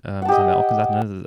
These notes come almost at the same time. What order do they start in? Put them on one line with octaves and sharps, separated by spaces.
F#5 A5 G4 D#5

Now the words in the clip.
Ähm, das haben wir auch gesagt, ne?